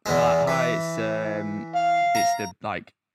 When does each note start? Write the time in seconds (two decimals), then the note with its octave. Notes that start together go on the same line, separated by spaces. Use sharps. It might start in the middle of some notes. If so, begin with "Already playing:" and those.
0.06 E2 G#3
0.48 E3
1.76 F5
2.15 A#5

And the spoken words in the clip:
And they're like, hi, it's um, it's the like